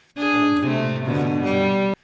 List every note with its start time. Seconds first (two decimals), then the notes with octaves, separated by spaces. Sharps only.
0.17 D4 G#4
0.63 C3 A3
1.05 B2 D3
1.44 G3